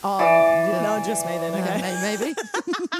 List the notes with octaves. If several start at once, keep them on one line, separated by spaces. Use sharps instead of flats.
E3 D5